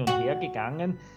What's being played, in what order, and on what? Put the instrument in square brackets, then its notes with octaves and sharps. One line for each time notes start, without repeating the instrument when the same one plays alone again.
[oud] F#4